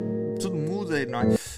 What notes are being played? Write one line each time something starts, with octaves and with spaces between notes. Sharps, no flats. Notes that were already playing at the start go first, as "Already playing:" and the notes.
Already playing: A2 F#3 D#4 G#4 A#4
C5
A2 F#3 A4 B4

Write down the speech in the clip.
Tudo muda, não é?